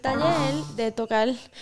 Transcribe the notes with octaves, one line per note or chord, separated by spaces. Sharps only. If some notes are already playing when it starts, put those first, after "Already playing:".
G#2
A#3
D3
D#3
D3